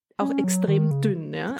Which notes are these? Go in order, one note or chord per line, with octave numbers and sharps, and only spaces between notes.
C#4
F#3
D#3
C#3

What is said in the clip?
auch extrem dünn, ja.